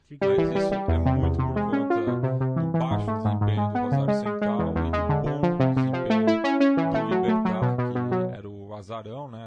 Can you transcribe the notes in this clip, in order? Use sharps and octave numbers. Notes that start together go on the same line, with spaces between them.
G3
E3
G3
G3
E2
C3
E2
C3
G#3
C#4
F4
B2
C3
C3
E3
E3
G#2
A3
G#2
G#2
G#3
B3
C#3
G#3
G#3
G#3
E2
E2
G#3
D3
D3
F3
C3
C3
F3
A3
E4
C#4
C#4
E3
A3
F#3
A3
F#3
B2
B2
B2
F#3